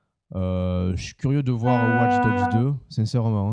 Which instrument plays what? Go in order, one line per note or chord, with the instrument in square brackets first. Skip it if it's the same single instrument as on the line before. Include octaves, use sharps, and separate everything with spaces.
[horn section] B3 F#5